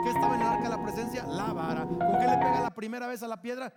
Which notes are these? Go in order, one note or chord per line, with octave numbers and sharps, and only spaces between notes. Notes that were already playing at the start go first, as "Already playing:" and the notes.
Already playing: F3 A#5
C#3 A#5
G#5
C#3 A#5
G#5
B3
B3
B3
C#3
F3
B3
F3
F5
B3 F#5
G#5
C#3
A#5